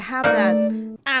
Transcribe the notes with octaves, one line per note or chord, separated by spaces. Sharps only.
A3 A#3 D#4 F#4 D5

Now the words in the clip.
have that, I